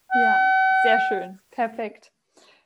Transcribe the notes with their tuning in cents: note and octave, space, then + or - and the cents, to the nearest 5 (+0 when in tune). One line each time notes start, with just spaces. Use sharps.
F#5 +45